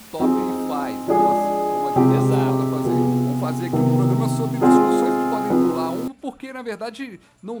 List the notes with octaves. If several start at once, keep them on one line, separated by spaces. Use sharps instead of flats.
F3 C4 D#4 G#4
F3 G#3 D4 G#4
C3 F3 G#3 C4 G4
C3 F3 B3 F4 G#4
C3 D#3 B3 D#4
G#3 C4 F4 G#4
F3 C4 D#4 B4